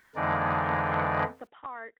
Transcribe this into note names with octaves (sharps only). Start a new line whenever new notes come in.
F2 D3 E3 G#3 D#4 D5